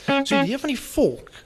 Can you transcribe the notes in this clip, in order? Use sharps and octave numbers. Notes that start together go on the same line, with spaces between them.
C#4
C#4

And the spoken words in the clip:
So die idee van die volk